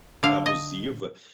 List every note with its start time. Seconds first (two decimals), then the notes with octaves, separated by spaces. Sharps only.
0.23 D3 F5
0.46 D#5